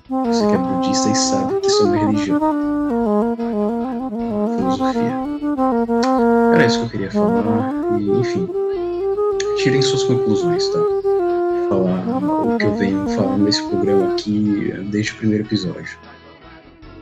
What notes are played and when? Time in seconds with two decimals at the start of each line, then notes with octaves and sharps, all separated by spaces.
0.09 C4
0.25 A#3
0.41 G#3
0.56 C4
1.50 G4
1.62 G4
1.73 G#4
1.85 F4
1.96 D#4
2.07 C4
2.12 D4
2.28 D4
2.40 D#4
2.52 D4
2.90 A#3
3.06 G#3
3.22 A#3
3.37 A#3
3.53 G#3
3.69 A#3
3.85 C4
3.92 A#3
4.00 C4
4.10 G#3
4.15 A#3
4.31 G#3
4.47 A#3
4.62 C4
4.78 C4
4.93 A#3
5.09 C4
5.25 D4
5.41 D4
5.56 C4
5.72 A#3
5.87 A#3
6.03 C4
6.19 A#3
7.12 G#3
7.28 A#3
7.44 A#3
7.60 C4
7.71 D4
7.83 F4
8.06 G4
8.22 F4
8.38 G4
8.47 F4
8.53 G4
8.76 F4
9.00 G4
9.16 G#4
9.31 G4
9.45 G#4
9.59 G4
10.41 F4
10.56 G4
10.72 G#4
10.88 G4
11.03 G4
11.19 F4
12.04 A#3
12.12 C4
12.21 D4
12.28 D#4
12.44 A#3
12.59 G#3
12.75 A#3
12.91 D4
13.06 A#3
13.22 C4
13.38 D4
13.53 D#4
13.69 F4
13.85 G4
14.01 F4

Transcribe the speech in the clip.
você que é budista e sabe que isso é uma religião, não é filosofia. Era isso que eu queria falar, e enfim, tirem suas conclusões, tá? Falar o que eu venho falando nesse programa aqui desde o primeiro episódio